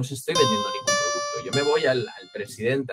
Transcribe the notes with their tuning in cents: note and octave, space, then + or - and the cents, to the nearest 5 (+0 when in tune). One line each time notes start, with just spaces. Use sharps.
C5 -5
D5 -15
F5 +15